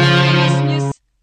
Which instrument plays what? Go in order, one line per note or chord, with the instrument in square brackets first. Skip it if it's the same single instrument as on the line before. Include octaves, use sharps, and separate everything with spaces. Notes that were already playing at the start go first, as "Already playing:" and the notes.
Already playing: [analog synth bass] C#3 [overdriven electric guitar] F3